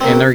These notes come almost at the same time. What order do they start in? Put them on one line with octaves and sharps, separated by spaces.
C4 A#3 C#3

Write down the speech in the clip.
and they're